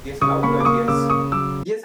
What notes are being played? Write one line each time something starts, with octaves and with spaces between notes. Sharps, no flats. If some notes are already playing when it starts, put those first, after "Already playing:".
C#3 C#6 D#6
A#3 B5 C#6
D6
A#3 C#6 D#6
C#3 D6 E6
C#3 C#6 D#6
F#3 D6 E6